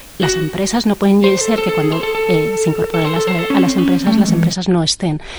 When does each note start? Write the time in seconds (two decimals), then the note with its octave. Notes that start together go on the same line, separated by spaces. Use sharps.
0.23 F#4
1.24 C5
1.41 A4
1.58 A4
1.69 A4
1.81 G#4
1.92 C5
2.03 A4
2.15 A4
2.94 A4
3.05 C5
3.16 A4
3.27 C5
3.39 A4
3.50 C#4
3.61 C4
3.78 C#4
3.95 C4
4.07 A3
4.18 G#3
4.29 E3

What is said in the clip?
Las empresas no pueden ser que cuando eh, se incorporen las, a las empresas, las empresas no estén,